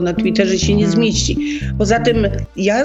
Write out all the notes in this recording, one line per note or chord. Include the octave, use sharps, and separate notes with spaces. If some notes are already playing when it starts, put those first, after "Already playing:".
A3
D#2
E3
B1
D4
C2
D3
G#1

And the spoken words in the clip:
na Twitterze się nie zmieści. Poza tym ja